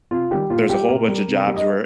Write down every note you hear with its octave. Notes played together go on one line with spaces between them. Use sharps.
C3 F4
D#3 G3 G4
A#2 F4
G3 G4
A#2 A#4
G3
C3
G3
D#5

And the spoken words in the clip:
There's a whole bunch of jobs where